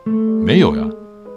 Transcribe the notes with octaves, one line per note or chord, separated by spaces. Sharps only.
A3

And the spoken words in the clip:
没有呀。